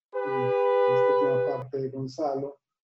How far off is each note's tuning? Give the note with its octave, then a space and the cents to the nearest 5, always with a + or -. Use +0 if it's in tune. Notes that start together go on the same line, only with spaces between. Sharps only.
G4 +40 B4 +5